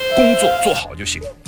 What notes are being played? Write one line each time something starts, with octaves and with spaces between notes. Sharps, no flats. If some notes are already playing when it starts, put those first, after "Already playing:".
Already playing: C5
E5
F5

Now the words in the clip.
工作做好就行